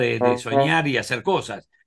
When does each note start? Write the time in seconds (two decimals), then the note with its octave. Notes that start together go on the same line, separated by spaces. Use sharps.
0.21 B2
0.52 C#3